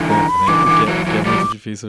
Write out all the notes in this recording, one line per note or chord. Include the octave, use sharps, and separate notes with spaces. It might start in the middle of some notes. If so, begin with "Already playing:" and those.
Already playing: D3 E3
A#5
B5
D3 E3 D6
D3 E3
E3 F#3
E3 F#3
F3 G3 D6